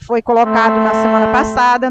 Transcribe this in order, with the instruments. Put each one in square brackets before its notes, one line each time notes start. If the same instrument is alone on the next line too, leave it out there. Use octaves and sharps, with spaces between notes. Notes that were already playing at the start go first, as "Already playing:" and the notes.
[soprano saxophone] A3 [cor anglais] C4